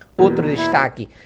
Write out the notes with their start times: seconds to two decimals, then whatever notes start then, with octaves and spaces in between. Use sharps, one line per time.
0.18 E2 B2 A#3
0.58 E4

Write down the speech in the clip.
Outro destaque